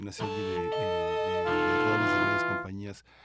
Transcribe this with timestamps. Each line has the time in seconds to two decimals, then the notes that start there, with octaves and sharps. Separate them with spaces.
0.20 F#2 A4 A5
0.72 D#5
1.47 C2 D#4 F4
1.98 E3